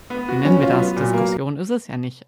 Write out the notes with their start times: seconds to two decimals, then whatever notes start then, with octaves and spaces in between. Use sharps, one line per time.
0.10 B3
0.28 F#4
0.45 F#3 C#4
0.62 F4
0.79 F#3 B3
0.96 A#2
1.13 A#3